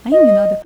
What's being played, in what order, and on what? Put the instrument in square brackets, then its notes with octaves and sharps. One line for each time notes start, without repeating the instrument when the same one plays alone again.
[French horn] D#5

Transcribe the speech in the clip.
а им не надо.